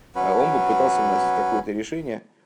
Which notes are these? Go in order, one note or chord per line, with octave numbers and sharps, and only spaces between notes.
F#3 C#4 B4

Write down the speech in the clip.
э, он бы пытался выносить какое-то решение